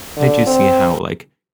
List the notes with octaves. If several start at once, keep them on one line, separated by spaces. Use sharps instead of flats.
D3
C4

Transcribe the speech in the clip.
I do see how like